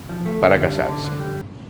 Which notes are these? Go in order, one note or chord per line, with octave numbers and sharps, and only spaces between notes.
F3
A3
D3
G3
D4
D3
D3
G3